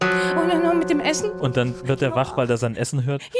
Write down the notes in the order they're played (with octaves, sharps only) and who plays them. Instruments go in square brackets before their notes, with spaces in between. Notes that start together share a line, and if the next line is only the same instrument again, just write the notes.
[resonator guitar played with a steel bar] F3 F#3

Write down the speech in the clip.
Oh ja, mit dem Essen? Und dann wird er wach, weil er sein Essen hört?